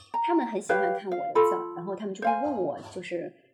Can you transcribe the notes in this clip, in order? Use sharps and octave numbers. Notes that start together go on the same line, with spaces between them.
A#5
G4 B4 C#5 F5
F5
F4 A4 B5
C5 F5 G#5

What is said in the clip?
他们很喜欢看我的字儿，然后他们就会问我，就是